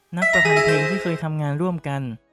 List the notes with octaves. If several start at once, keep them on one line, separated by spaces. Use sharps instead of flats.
E5
A#5
G#4
E4
C5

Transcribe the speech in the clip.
นักประพันธ์เพลงที่เคยทำงานร่วมกัน